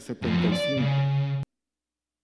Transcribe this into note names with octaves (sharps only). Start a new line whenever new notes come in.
F#2 F3
D5
C#3